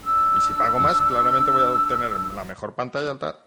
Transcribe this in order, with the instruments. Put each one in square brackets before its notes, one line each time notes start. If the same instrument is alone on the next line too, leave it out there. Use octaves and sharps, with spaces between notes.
[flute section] D4 E6